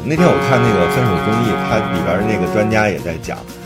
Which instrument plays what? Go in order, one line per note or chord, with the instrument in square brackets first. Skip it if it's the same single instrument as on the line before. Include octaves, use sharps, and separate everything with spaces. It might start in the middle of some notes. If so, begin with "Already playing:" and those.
[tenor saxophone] C#3 [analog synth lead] F#3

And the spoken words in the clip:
那天我看那个分手综艺，它里边那个专家也在讲，